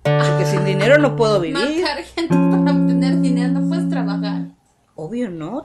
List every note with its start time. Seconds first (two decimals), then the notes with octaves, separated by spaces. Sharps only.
0.05 D3
2.31 F3 C#4